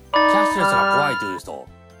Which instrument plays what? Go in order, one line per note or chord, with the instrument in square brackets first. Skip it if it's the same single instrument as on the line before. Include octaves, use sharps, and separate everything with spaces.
[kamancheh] D#4 [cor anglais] D5 [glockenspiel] B5 A6
[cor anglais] G3 [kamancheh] F6